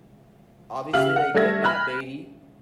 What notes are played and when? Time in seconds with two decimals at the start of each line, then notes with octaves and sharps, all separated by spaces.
0.93 C#3 G4 E5 F5 F6 F#7
1.16 F#5
1.34 G3 A3 E5 G#6 A#6
1.64 B5 F6 F#6